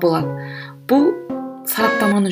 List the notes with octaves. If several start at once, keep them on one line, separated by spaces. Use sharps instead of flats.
C#3 C#4 B4
F4 B4
C4
A#3 C4 D#4 C#5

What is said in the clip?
болады. Бұл сараптаманы